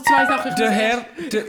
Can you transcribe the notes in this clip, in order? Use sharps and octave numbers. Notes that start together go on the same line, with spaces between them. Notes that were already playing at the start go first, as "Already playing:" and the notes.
A#5
F#5
D#5
F#5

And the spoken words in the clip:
zwei Sachen. Der Herr, der,